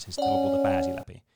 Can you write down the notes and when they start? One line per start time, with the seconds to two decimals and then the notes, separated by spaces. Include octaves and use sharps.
0.18 C#4 D5 F#5